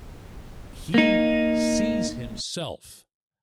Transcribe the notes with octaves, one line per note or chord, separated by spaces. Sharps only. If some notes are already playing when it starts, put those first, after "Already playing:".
A#3 D#4